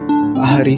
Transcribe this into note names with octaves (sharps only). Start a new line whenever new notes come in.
D4
C4
D4